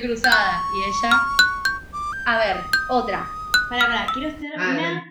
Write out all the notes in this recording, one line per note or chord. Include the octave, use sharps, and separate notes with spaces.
G6
C#6 F#6
F6
F#6
G6
D6
G6
G6
D#6
G6
F#6
F6
E6